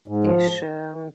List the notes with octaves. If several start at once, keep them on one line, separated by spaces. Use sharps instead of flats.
G#2
F3